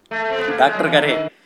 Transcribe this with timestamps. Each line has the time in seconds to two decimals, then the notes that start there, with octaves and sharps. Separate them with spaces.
0.11 A3
0.30 C4
0.38 B3
0.47 A#3
0.57 A3
0.66 G#3
0.74 F#3
0.84 E3
0.92 D3
1.03 D#3